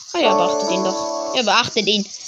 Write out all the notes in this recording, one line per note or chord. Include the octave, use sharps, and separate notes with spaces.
A3 D4 C#5 F#5
E4